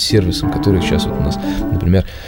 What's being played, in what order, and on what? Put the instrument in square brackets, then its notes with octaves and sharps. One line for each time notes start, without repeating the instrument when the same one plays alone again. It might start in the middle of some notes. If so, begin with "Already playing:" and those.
[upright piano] D#3
D#3
D2
D#3
[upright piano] G3 [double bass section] A3
[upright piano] G3
C3
G3
D4
A2